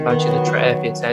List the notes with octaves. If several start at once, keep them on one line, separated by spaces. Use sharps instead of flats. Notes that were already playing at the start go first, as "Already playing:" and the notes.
Already playing: D#3
B3
F#3
F#3